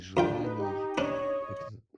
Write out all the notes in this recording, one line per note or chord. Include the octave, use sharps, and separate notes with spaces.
F2 D4 F4 G5
D#4 B4
D#4 G4
C#4 D4 C#5 D#5